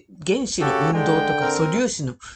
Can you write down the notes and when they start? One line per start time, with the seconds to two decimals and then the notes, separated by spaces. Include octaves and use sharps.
0.61 C#3 F#4 G4 A4
0.93 D3 G#3 G5
1.41 C4 A#4